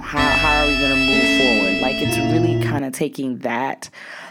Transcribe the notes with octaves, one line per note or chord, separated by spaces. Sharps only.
G1 C4 E5 A6
A3 C#4 A4
A#2 E4 F4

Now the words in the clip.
How how are we going to move forward? Like it's really kind of taking that